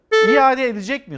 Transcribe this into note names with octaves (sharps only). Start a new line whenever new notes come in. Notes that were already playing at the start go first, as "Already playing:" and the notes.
A4
A4